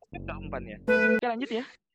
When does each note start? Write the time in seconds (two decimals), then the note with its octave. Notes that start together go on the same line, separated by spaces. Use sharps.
0.12 F#1
0.88 A3 B4